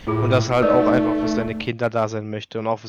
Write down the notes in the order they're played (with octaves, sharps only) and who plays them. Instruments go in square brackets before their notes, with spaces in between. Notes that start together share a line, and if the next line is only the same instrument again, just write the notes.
[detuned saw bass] A2 [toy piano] E4 F4 G#4
[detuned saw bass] A3 [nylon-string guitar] D#4 [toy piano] A#4 B4 D5